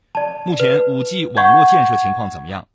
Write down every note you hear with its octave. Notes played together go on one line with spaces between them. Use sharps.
D5 A5
B4
F#5 C#6 G6 G#6